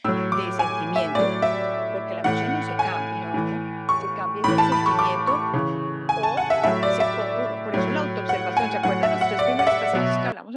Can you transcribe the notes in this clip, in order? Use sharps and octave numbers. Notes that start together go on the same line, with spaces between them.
A2 F#3 E6
D6
G#5
E5
A2 F#3 D5
E5
A2 E3 F#5
G#5
A2 E3
C#6
A2 E3 B5
A5
B5
C#6
D6
C#6
C#3 E3
G#5
A5
F#5
E5
A2 F#3 E5
D5
E5
A2 F#3
F#5
G#5
A2 F#3 F#5
E5
F#5
D5
F#5
E5
B2 F#3